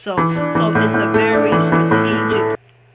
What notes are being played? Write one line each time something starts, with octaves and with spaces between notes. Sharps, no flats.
E3
D4
E3
A2
A2
A3
D4
E3
E3
A2
A3
A3